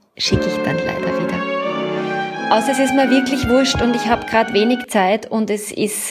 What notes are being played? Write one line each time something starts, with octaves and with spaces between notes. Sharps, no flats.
D3 F#3 A3 D4 C5
F#3 A3 C#4
C#5
D#3 F#3 A3 C#4 D5
G5
E3 A3 C4 G#5
G5
F#3 B3 D4 F#5
F5
D#3 G#3 C#4 G#5
G5
G3 A#3 D4 F#5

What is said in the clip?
schicke ich dann leider wieder. Außer es ist mir wirklich wurscht und ich habe gerade wenig Zeit und es ist